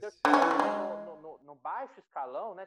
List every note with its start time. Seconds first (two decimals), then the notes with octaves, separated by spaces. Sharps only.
0.25 D3
0.33 C#4
0.42 E3
0.51 D3
0.59 G#3